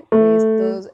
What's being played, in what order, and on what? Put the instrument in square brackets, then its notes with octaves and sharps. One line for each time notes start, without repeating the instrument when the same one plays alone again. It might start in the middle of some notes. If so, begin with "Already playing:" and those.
[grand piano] A3